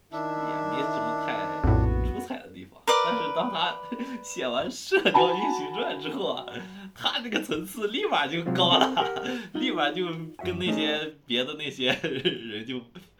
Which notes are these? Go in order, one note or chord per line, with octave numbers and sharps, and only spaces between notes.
D#3 D4 E4 E5
A#1 F2 A2 B3 F#4
A#4 B4 D5 D6
F#4 G#5 A5 B5
C3 F#3 G#3 C4 F4
C4 A4 A#4 C5
G4 A#4 F#5
D#4 F4
F#2 F#4 E5 F#5 G#5
A3 C#4 D#4 G#4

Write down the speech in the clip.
也没什么太出彩的地方。但是当他写完《射雕英雄传》之后啊，他这个层次立马就高了，立马就跟那些别的那些人就